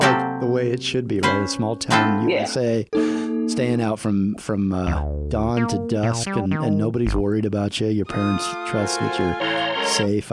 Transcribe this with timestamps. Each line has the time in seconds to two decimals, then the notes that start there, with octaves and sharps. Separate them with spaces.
0.01 C3 F#3 A#3 C4 G4 A4
1.23 C#4 B4 C5
1.90 A3 B3 C4 D4 F4 A4
2.93 A#3 D#4 A4
4.87 D2
5.57 A#3
6.03 A#2
6.26 G3
6.51 D#3
7.06 G#1
8.09 A3 F4 D#6
8.77 F#4 A#4 C5 G#5
9.40 A2 E3 C#5 F5 A#5 C6
9.75 F#3 G#3 A3 C#4 A#4